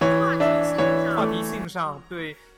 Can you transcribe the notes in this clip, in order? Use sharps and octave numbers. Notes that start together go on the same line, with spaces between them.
E3 C#5
D4 E5
E3 C#5
A3